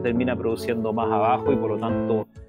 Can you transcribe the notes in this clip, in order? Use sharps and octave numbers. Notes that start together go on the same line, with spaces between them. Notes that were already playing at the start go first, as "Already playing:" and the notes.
Already playing: F#2 D3 F#3 A3
F#2
F#3
A3
A3
A2 A4
A2
A4
A2 B4
A2
A2 C5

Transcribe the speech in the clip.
termina produciendo más abajo y por lo tanto